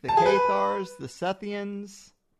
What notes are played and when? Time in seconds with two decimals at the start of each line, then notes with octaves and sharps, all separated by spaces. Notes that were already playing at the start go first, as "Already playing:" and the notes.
0.09 A5
0.17 G#4
0.26 B4